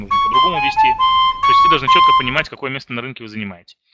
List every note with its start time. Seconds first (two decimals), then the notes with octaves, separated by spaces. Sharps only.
0.11 C#6
0.33 C6
0.55 G#5
0.77 A5
0.99 C6
1.43 C#6
1.87 C6